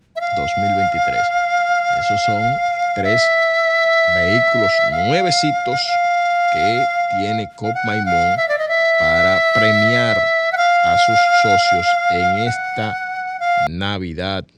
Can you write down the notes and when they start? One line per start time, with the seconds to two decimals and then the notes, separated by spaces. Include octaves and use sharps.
0.16 E5
0.21 F5
3.04 E5
4.91 F5
5.86 F5
7.63 F5
7.74 F#5
8.05 F5
8.37 E5
8.48 D5
8.58 D#5
8.68 E5
10.52 F#5
10.57 F5
12.45 F#5
13.40 F5